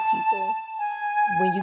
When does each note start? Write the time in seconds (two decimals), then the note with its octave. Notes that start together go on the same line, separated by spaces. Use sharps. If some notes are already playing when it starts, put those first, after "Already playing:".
Already playing: A5
0.79 G#5